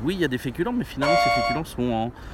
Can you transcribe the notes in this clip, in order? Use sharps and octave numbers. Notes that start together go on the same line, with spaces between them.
D5 F5 C#6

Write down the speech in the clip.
Oui, il y a des féculents, mais finalement ces féculents sont en